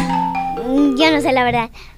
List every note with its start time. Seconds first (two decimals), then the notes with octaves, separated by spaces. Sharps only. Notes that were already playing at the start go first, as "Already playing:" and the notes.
Already playing: F3 C4
0.10 A#5
0.13 A5
0.35 G5
0.57 A#4
0.78 G4
1.00 A#4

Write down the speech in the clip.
mm, yo no sé la verdad,